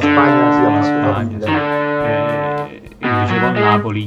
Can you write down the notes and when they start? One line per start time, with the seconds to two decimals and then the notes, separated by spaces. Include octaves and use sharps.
0.03 D3
1.49 D#3
1.55 D3
3.05 B2
3.30 F#3
3.56 G#3